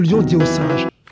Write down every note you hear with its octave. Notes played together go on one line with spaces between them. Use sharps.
E2 C3 D#3 F#3
E3
D#3
E3 F#3 C4 F#4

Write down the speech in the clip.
lion dit au singe